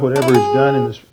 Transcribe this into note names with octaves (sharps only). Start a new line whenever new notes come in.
D4
E4
B3
G#4